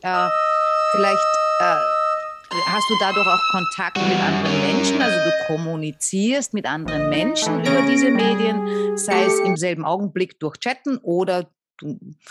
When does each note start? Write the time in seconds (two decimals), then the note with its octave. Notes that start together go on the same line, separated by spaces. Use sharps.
0.13 D#5 E6
2.51 C6
3.11 E6
3.96 E3 G3 F#4
4.22 F#2
4.46 C#4 A#4
5.01 D#5 G6 G#6
6.85 A#1 D#5
7.14 D#4
7.42 E3 A3
7.65 C#3 C#4 A#6 D7
8.15 G3 G#4
9.10 A3 G4 C#7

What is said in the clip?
Äh, vielleicht äh, hast du dadurch auch Kontakt mit anderen Menschen, also du kommunizierst mit anderen Menschen über diese Medien, sei es im selben Augenblick durch Chatten oder du